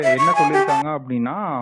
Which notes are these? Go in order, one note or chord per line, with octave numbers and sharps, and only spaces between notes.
E5
C#6
G#5
G4
A5